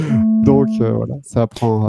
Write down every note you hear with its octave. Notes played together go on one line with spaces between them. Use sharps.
A3